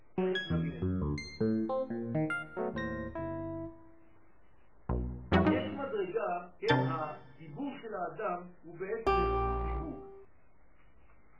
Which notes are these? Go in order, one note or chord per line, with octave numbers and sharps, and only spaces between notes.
F#3
G#6
E2
F#2
D2
C7
A2
C4
A#2
D#3
F5
F#3 A3 B3
D#2 A2 C5 A#6
G1 E4
B1
F2 F3 G3 E4 F#4
G#2 F#3 D#4
C3 D4 A#4 A5 G6 A6
A#1 G4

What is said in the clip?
תכף נבין את זה. יש מדרגה, כן, הדיבור של האדם הוא בעצם זיווג.